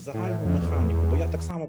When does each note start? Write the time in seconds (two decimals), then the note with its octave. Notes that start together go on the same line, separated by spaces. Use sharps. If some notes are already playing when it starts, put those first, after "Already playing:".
0.14 A2
0.45 F2
0.62 E2